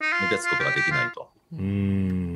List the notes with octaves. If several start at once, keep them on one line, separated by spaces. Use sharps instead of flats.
D#4
F4
F4
G4
G4
F4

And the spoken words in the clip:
目立つことができないと